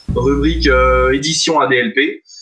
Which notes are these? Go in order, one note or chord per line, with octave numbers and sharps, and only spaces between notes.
A#1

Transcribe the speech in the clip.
rubrique édition ADLP.